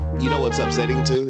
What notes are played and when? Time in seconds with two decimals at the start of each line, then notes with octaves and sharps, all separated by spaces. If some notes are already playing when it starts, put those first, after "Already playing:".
Already playing: D#2
0.12 D#3
0.25 A#4
0.31 D#2
0.49 D#3 G#4
0.63 G4
0.68 D#3
0.75 G#4
0.87 D#2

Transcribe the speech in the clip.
You know what's upsetting too?